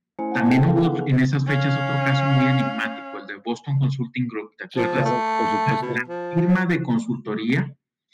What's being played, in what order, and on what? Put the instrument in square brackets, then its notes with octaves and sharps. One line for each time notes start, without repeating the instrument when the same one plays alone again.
[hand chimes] A3 C#4 E4 C5 G#5 C#7
F#5 A5
G#4 A4 G5
D#4 G#4 A4 B4 F5
B3 F#5
G#4 F#5
[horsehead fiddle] C#4 F5
[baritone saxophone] F3
A3
B2
F3